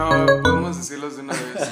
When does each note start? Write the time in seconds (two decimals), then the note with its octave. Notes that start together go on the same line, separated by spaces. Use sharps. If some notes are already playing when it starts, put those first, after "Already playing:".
Already playing: G#1
0.11 C#3 C#5
0.28 C#5
0.45 F2 B4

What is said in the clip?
No, podemos decirlos de una vez.